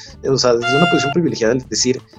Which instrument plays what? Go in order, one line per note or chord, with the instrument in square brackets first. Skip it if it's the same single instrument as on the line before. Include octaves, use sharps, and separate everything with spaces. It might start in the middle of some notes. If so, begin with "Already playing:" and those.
[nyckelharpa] F5